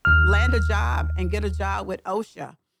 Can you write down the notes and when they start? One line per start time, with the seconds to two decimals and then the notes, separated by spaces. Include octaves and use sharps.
0.05 D#2 F6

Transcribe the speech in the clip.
land a job and get a job with OSHA.